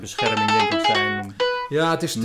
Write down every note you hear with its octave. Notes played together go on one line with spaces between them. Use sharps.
G#4
A4
A4
A4
G#4
E4
G#4
F#4
B4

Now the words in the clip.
bescherming, denk ik, zijn. Om... Ja, het is, het